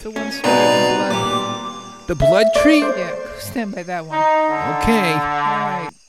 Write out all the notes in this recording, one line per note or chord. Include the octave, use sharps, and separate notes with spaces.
C#4
B2 C4 D#4 B4 D5 A#5
A#2 G3 D6
E5
D5
C5
D#4
D3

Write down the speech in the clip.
The one smothered in blood. The blood tree? Yeah, stand by that one. Okay. All right.